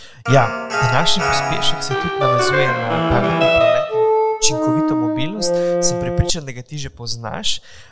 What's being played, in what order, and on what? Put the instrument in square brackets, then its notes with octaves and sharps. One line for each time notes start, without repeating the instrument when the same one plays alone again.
[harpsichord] C3 A#3
A3 G#4 D#5 F5
C#3 E3 B3 D#5 G#5 C#6
[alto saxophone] G4
D5
F#4
C5
A#3
E3
G3
E3
E5
D#5
[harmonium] A4
D#4
F3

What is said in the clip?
Ja, današnji pospešek se tudi navezuje na pametni promet in učinkovito mobilnost. Sem prepričan, da ga ti že poznaš.